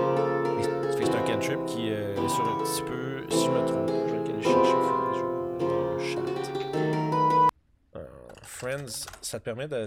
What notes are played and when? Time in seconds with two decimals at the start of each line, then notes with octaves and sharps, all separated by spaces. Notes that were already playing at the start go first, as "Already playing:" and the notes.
Already playing: C#3 F3 A#3
0.17 A4
0.45 A#4
0.64 A4
0.83 G#4
1.02 C3 E3 G#3 F#4
2.16 C#3 E3 G#3 B3 G4
2.31 C#5
2.45 C#5
2.59 A4
3.31 C3 E3 A3
3.88 G#4
4.45 C3 F3 G#3 B3 G4
4.64 F#4
4.83 F4
5.59 C#3 F3 A#3
6.16 F#4
6.27 F#4
6.36 G4
6.55 G4
6.73 D#3 F#3 A3 A4
6.93 A#4
7.12 B4
7.30 B4